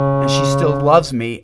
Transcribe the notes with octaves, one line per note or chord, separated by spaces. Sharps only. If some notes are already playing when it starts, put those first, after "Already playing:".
Already playing: C#3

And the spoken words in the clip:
and she still loves me.